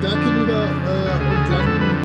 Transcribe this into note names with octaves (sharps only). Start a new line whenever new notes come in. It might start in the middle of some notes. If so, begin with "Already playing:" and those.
Already playing: F2 D3
D4
F2 C#3
D2 C#3 F#4
G#4
A4
G#4
F#4
B4
F2 D3 A4
B4